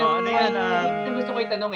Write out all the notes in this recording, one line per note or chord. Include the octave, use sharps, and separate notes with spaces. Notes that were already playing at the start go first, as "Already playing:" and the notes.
Already playing: A#3 C#6
F5
G#5
G#3 F5